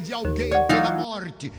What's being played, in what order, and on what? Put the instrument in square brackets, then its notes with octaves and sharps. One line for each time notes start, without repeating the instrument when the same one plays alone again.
[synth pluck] D#2
[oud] C#5 [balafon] D5 F#5
[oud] E3 F#3 F4 [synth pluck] D#4 F5